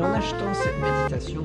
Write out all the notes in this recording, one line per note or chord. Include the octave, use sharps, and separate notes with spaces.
C#4
D#4
F4
G4
C5
C#5
G#4 C5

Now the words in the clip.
en achetant cette méditation